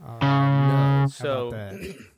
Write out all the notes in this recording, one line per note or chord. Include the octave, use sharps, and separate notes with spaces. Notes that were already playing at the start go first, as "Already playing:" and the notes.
C#3